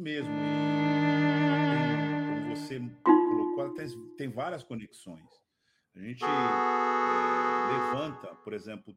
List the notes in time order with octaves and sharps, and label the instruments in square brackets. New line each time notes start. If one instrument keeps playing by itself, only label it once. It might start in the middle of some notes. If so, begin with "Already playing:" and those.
[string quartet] D#3 D4
[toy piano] D#4 F4 C6
[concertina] B3 F#4 G#4 A4